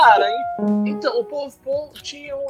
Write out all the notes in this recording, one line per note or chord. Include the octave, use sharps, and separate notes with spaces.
F5
G#3
G#4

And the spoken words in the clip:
Cara, então, o povo, povo tinha uma...